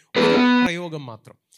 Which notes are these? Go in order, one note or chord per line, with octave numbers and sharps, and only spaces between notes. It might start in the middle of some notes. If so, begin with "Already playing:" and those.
B3 G#4 B4
B3